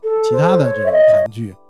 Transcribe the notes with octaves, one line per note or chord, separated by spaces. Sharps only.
A4
C5
C#5
E5
D#5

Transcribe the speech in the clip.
其他的这种韩剧？